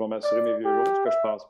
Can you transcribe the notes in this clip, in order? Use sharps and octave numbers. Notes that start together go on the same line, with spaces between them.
D5
G4
E5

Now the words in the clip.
vais m'assurer mes vieux jours, ce que je pense